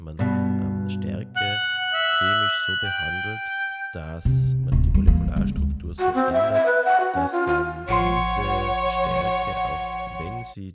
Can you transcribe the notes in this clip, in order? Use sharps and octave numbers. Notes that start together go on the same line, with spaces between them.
G2 B2
F#5 F#6
E5
G5
C3
D1
G3
E3 A#3
C#3 G3
D2
F#4
C4
E5
E5
B4
F#5
F#4
C#4
F4
F4
A1 F3 C#5 F#5 C6